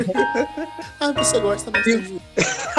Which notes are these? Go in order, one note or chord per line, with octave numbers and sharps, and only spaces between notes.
G#5 A#5 G6
C2 D#5 C#6 F7
F6 G6 A6 A#6 D#7